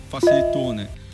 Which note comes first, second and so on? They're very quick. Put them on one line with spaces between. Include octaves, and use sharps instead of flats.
F4 D#5 E5